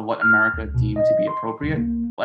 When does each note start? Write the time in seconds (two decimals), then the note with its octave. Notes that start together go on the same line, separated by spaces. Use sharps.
0.22 F6
0.54 C#2
0.75 B2
0.96 D#5
1.27 C6
1.63 C2
1.76 A#3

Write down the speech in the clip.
what America deemed to be appropriate. But